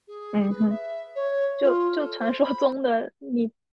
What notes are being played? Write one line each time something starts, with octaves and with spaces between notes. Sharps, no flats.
G#4
B4
E5
C#5
F4
A4
C5
B5